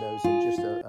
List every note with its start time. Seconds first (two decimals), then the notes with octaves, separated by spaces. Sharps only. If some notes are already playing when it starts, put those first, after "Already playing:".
Already playing: G#4
0.24 F4
0.58 F4